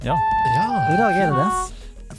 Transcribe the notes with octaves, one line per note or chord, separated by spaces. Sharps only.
A5
G5
F#4